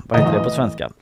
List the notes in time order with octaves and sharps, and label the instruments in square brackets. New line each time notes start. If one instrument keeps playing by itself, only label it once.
[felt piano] A2 E3 D#5